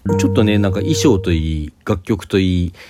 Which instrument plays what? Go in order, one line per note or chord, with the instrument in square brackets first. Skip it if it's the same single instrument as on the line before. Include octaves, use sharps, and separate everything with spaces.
[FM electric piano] G2 A#4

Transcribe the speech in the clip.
ちょっとねなんか衣装といい楽曲といい